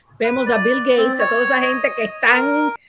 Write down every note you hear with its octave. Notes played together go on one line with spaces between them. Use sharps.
B4
D5
C4
C#5
D#5
A#4